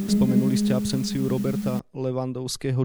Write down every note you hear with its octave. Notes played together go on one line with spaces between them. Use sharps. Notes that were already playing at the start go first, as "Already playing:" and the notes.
Already playing: G3
G#3
G#3